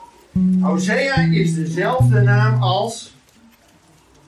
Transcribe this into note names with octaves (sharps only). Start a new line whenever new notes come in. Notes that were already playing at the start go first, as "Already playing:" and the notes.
F#3
E3
B2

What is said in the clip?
Hosea is dezelfde naam als